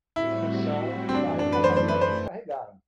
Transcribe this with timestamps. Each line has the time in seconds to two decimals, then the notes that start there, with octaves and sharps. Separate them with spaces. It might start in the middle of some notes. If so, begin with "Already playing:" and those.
0.16 A2 G3 C4 E4 F#4
1.09 C4
1.15 F#2 E3 A3 D4
1.39 D4
1.52 B4
1.64 C5
1.77 C5
1.88 B4
2.01 C5